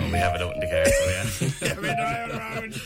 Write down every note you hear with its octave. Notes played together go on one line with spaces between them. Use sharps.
F5
D#5
D#5
D#5
C#5
F5